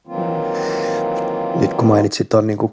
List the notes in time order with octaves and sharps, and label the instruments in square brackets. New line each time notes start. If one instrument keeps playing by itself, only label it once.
[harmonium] D#3 E3 F#3 A#3 C4 F4